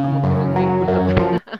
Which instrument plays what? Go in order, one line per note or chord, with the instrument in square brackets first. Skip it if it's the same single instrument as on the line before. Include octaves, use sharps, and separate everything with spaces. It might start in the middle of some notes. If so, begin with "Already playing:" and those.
Already playing: [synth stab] C#3
F#2
F#3
F#2
F3